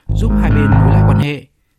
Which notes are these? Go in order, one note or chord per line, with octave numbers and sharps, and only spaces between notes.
G#1
G#2
G#2
G#1
G#2